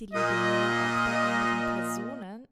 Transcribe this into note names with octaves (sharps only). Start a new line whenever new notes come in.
A#2 D#5